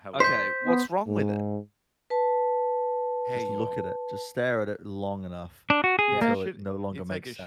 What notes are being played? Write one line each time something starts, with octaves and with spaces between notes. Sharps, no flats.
C5 G6 B6
B3
G#2
B4 A5
D4
F#4
G#4
A#3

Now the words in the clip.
Hello. Okay, what's wrong with it? Hey, just look at it. Just stare at it long enough Yeah, until it, it should, no longer it's makes like it sense.